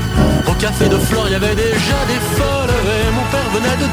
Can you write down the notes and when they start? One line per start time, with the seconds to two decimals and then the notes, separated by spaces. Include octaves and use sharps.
0.17 D2 C3 G3 C4 D#4
0.81 F2 C3 D#3 G3 D4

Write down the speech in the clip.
Au café de Flore, il y avait déjà des folles, et mon père venait de